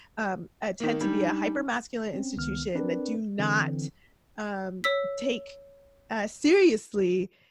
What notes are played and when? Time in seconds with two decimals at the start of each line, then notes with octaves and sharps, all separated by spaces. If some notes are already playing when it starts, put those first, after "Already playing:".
0.80 D#3 A#3
1.01 G3 D4 D#4
2.14 C4 C#4
2.36 C#2 D#3 B3 F6
2.75 C4 D4 A#4 B4 D5
3.39 D3 E3 C4
4.84 C#5 E6 B6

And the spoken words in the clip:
um, uh, tend to be a hyper masculine institution that do not um, take uh, seriously